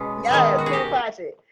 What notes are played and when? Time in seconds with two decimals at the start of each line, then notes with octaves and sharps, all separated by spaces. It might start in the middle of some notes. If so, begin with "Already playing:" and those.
Already playing: B2 G#3 B3 C#4
0.30 D#3 G#3 B3
0.58 F#4
0.66 G#4
0.73 G4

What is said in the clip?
Yes, Queen of Clatchet.